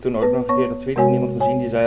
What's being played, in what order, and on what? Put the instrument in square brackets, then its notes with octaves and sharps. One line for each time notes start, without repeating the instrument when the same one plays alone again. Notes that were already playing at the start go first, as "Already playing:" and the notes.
[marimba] B3 B4
B3 C#5 C#6
C3 G#3 B3 F#4 C#5 G#5
C#5 G#5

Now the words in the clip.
toen ook nog een keer een tweet van iemand gezien die zei